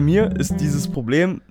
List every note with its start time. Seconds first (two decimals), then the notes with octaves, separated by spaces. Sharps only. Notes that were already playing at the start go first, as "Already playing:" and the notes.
Already playing: D#2
0.11 C#3
0.21 F#3 G#3
0.30 D#2
0.50 E2 F3 G3
0.68 B2